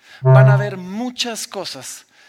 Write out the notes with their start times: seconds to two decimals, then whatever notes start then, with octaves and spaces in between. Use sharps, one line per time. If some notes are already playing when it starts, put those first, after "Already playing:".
0.24 C3